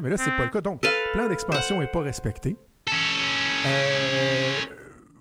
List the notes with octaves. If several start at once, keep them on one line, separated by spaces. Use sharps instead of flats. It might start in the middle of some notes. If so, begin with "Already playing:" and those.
C4
A4 B4 F5
C5 F#5
C#4 A4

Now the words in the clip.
Mais là, c'est pas le cas. Donc, plan d'expansion est pas respecté. Euh,